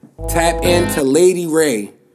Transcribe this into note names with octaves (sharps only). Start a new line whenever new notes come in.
G#1 E3
G#1 G#2 C4 A5 F#6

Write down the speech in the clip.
tap into Lady Wray.